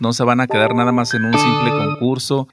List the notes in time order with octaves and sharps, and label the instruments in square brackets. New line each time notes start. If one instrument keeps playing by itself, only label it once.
[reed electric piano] G4 D#5 A5
G6 G#6
[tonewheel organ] D3 D#6 [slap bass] D4 [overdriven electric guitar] A4 [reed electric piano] D6